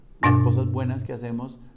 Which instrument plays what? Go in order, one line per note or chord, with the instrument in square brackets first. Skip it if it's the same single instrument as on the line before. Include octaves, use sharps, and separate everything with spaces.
[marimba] G2 B2 D4 D6 A6